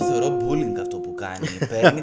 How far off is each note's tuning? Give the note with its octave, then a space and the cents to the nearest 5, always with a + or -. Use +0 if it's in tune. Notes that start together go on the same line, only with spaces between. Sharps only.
F4 +30